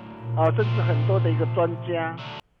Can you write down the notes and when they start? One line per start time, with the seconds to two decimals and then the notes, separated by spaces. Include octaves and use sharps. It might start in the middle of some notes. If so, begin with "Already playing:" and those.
Already playing: A2 F#3 A#3 D4
0.19 A#2
0.59 C3 F3 A3 C4
2.18 D3 F#3 A3 D4